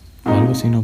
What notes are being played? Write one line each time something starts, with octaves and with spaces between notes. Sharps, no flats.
A#2 G#3 C4 D#4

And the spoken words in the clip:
o algo así, ¿no?